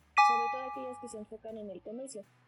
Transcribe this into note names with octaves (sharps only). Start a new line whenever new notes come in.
G#5 D6 B6 D#7